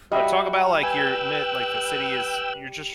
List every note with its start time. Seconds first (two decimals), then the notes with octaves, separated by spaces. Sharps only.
0.12 G3 F#4 D#5 E5
0.83 B4 G5 G#5 E6